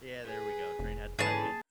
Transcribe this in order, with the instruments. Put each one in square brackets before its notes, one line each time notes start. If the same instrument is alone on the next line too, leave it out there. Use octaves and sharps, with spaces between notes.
[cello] G#4 B4
[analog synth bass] F1
[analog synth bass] G#2 [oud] D3 E3 C#4 [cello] A#3 [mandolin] G#4 A5